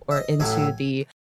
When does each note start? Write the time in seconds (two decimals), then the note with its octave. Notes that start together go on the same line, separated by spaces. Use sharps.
0.11 E5
0.16 D#5
0.40 A1 A2 F#3 A3 E4 G#5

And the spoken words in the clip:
or into the